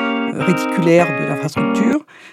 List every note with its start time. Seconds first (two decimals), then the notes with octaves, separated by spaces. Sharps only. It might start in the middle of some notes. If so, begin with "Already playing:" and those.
Already playing: A#3 C#4 G4 C#5 F5
0.41 C4 D#4 A#4
0.99 C#4 G#4 D#5
1.56 G3 A#3 C#4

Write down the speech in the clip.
réticulaire de l'infrastructure.